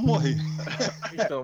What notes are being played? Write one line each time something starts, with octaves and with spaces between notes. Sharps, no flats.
D#3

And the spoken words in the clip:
morrer. Então,